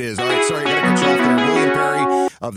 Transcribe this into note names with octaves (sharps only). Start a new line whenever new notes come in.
F#4
E4 G#4
C#4 F#4
F#3 B3
C#4 F#4
B3 E4
E4 G#4
C#4 F#4